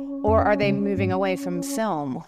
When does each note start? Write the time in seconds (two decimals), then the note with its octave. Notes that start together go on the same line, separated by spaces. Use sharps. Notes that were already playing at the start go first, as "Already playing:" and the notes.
Already playing: C#4
0.27 F2
0.62 C#3 G#3
0.97 G#2